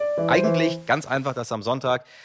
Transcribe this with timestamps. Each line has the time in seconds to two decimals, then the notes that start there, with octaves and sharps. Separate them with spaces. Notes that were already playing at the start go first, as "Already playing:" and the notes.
Already playing: D5
0.17 E3
0.31 C5
0.44 E3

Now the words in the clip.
eigentlich ganz einfach, dass am Sonntag